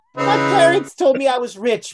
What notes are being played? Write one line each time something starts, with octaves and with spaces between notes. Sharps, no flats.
C#3 E3 C4 D#4 B4